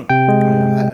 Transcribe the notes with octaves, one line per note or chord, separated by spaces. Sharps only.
C3 G5
G#3